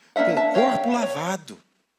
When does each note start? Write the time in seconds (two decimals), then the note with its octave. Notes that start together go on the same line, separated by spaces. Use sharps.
0.16 A#3 C#4 D4 E5 F#5
0.37 E5 A5
0.54 G4 C#5 D#5 F5 G5
1.02 C#5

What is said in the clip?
com o corpo lavado.